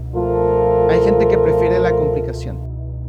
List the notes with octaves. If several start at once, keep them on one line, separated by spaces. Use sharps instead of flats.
F3 A3 F4 A4 A#4